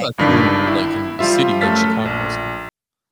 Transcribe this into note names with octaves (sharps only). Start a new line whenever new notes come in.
G1 C#2 G2 D#3 D4 B6
E4
F3 G3 F4 E5
F#2 A3 A4 F6 A6 B6
A#1